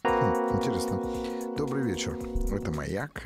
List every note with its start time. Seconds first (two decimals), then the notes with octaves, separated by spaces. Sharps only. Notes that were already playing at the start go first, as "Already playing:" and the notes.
0.05 A#3 C4 F#4 B4 A#5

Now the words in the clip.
Хм, интересно. Добрый вечер. Это «Маяк»,